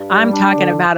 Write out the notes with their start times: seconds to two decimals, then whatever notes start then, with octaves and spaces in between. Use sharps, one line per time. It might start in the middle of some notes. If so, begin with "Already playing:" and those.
Already playing: G2
0.09 G3
0.32 D4
0.56 D3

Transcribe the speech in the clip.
I'm talking about